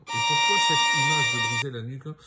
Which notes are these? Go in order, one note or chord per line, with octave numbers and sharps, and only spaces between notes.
A#5 D6